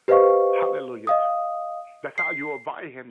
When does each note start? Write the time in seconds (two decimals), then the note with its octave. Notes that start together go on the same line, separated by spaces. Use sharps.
0.08 G4 B4 C5 D#5 F5 C#6
1.07 D#5 F5 D#6
2.18 C7